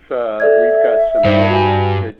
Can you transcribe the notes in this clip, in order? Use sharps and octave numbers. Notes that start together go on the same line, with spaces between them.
A4 D5 E5 G#6
G2 D#4 C5
F#4 G#5